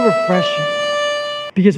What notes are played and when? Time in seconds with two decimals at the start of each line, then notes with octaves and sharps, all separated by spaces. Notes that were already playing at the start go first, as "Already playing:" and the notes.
Already playing: E5
0.35 D5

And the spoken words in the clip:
refreshing because